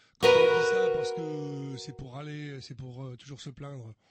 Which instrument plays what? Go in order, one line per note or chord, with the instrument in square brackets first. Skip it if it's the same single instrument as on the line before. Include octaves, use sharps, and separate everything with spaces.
[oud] F#4 A#4 B4